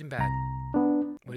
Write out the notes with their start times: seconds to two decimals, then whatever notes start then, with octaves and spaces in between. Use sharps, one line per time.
0.18 C2 A#5
0.74 B3 D4